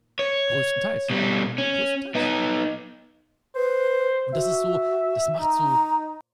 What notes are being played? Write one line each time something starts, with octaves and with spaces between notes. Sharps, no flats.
C#5
B2 G3
C#4
B3 D#4
B4 C5
F#4 E5
D#4 A#5